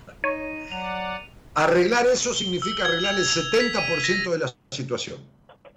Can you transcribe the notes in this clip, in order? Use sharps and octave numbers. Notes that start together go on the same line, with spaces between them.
D#4 C#5 D#7
F#3 D5 F#5 F7
G7
E6
G#6
F7
F7
B6
D#7
A#6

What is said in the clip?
Arreglar eso significa arreglar el 70% de la situación.